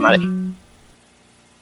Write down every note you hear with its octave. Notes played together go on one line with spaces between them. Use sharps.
D4
F#3
F3
F#3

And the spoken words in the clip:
Madrid.